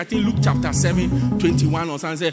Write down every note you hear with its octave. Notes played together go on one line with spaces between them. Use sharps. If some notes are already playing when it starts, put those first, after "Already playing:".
F#1 B3
G#3
F#2 C#3 D#3
G#3
G#1 B3
F#2 C#3
B1 F#3
B3
B2 C#4
B3
F#1 G#3
F#2 C#3 B3